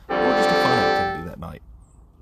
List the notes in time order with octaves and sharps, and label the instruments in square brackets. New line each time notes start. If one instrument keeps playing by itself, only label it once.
[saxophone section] F2 G3 [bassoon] D3 [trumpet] G4 [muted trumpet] A4